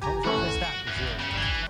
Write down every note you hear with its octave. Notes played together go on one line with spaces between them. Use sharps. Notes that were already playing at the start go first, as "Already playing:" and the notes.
G4 G#5 A#5
E3 A3 C#4 F#4
D7
E2
C#3 C#4
E3 G#5 C7